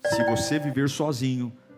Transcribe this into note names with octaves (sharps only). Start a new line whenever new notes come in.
D5
E4
D5
G5